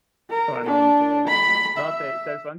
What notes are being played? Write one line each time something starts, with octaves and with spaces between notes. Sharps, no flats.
A#4
D4
B5
E5